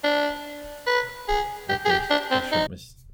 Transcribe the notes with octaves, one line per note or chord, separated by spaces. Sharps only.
D4
B4
G#4
G4
G#4
G4
D4
C4
D#4